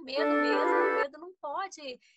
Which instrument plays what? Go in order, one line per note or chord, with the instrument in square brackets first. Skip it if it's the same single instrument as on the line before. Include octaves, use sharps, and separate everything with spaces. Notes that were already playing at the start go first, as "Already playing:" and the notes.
[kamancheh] D4 [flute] A4
[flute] A4
[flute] G4 [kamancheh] B4
[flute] F4
G4
A4